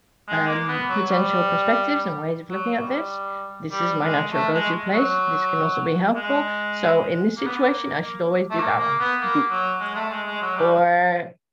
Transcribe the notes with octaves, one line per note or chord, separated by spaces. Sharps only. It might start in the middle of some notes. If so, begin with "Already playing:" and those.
G#3
A#3
B3
F#3
G3
F#3
G3
G3
G#3
A3
G#3
F#3
G#3
A#3
B3
A#3
A3
A#3
A#3
B3
A#3
F#3
G#3
A3
G#3
G#3
F#3
G3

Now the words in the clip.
um, potential perspectives and ways of looking at this this is my natural go-to place. This can also be helpful. So in this situation, I should always do that one. or